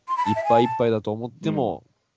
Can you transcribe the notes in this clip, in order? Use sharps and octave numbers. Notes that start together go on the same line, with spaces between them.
C6
B5
A5
E5
G#5
A5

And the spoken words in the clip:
いっぱいいっぱいだと思っても、うん